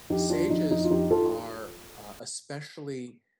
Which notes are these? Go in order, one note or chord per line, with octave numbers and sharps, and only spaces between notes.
F2 D#4 G4
D#3 D4 F4
F2 D#4
F2 D#4
F4
F2 D#4 G4
F4 A4